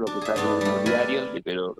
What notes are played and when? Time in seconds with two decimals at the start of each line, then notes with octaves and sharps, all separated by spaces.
0.07 D4
0.21 G#4 E5
0.36 G2 B3 D4
0.61 G3 A3
0.86 A#4 B4 D5 E5 G#5